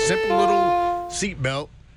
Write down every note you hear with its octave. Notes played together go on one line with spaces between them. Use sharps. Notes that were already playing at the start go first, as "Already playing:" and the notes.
Already playing: A4
F4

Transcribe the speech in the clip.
simple little seatbelt,